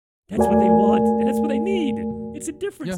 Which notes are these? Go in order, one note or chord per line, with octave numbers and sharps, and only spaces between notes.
E2 A3 F#4 A#4 D5 G#5